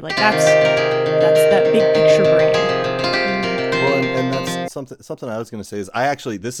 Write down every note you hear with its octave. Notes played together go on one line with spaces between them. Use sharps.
G4
C3 F4
D#3
C3 G4
C3 A#4
C3 G#4
C3
D#3
D#3
C3 A#4
C3
D#3
C3
D#3
D#3
C3
C3
F3 G#4
C3
C3
F3 F4
C3 G4
C3
C3 A#4
C3
F3 C5
F3
F3
F3
F3
F3